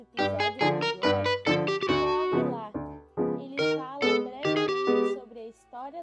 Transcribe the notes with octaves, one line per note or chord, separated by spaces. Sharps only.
G2 G4
G#4
D3 F3 G#4
A#4
G2 B4
B4
D3 F3 A4
G4
G4
D2 F#4
C#3 F3 G#3 B3
D2
C#3 F3 G#3 B3
D#3 A#4
G#3 B3 A4
D#3 G4
G#4
G4
G#3 B3